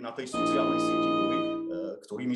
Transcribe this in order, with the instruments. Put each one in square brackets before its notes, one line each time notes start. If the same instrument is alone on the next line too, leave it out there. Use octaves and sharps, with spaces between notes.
[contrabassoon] A#1 [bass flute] E4 [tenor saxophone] D#5